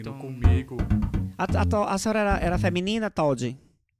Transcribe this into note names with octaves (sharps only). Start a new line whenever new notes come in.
F2
F#2
G#2
F#2
F#2
F2
F2
F#2
G#2